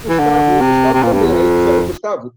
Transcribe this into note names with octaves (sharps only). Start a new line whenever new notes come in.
E3
D3
C3
C3
A#2
G2
E2
F2